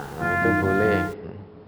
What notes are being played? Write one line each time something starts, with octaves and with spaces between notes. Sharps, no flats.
F#1 F4
F#2 D#3
F#1 F4
F#2 D#3